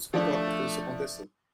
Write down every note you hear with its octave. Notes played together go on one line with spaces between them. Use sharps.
F3 A3 D4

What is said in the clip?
escritório para fazer isso acontecer.